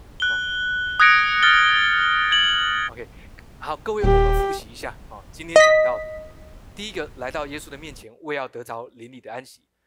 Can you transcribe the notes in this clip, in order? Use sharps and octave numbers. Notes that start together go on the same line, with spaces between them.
F#6 G7
D#6 F#6 G#6 A#6 C#7 D7
F6 A6 G7
G#6 F#7
D#1 G4
D#5 B6